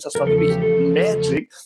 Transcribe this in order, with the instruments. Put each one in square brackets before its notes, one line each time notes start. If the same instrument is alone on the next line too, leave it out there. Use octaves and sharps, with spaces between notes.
[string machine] E2 C#3 F3 A3 [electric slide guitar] A#4
[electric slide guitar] A4
A4
G4
A4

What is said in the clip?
Das war wirklich Magic.